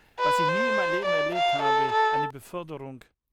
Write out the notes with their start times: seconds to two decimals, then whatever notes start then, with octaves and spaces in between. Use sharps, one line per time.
0.19 B4
0.49 C5
1.05 D5
1.34 F5
1.62 A4
1.92 A4